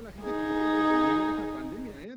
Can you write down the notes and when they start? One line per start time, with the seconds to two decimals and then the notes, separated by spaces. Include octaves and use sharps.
0.22 D#4 G#4